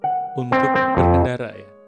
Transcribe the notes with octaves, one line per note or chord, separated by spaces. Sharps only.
F#5
C4
C4
F2